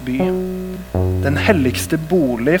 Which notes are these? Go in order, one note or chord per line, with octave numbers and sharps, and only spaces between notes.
F#3
F#2